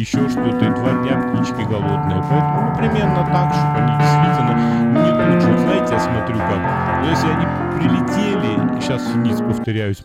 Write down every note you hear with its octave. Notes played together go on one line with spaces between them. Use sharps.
B2
B3
B2
B2
B2
B2
F1
D3
D3
D3
F1
D#2
D3
D3
D3
D3
D3
D3
A#2
A#2
D#4
F3
B3
D#4
F2
F2
F2
F1
F2
F1
D4
F4
B2
D4
G#3
B2
D4
A#2
G#3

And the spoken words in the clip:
еще что-то, и два дня птички голодные. Поэтому, ну, примерно так, чтобы они действительно не тут же. Вот знаете, я смотрю как. Вот если они прилетели, сейчас синиц, повторяюсь,